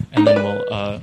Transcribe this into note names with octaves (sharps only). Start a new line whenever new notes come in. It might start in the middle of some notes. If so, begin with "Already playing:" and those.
D#4
D5
B4